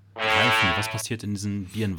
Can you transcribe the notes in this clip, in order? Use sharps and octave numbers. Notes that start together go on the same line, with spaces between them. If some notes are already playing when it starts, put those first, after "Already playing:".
A2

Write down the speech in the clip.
reifen die? Was passiert in diesen Bieren?